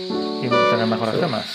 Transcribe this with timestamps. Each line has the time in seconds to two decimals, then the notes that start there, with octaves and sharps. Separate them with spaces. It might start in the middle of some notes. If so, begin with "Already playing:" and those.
Already playing: F#3
0.10 A3 D4 F#4
0.51 F#3 B4 D5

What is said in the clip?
y tener mejores gemas.